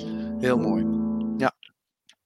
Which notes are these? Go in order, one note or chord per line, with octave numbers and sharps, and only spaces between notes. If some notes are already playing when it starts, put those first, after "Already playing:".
Already playing: E2 E3 A3
E2 E3 A3